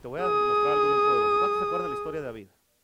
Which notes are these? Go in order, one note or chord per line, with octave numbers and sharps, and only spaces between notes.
G#4 D#6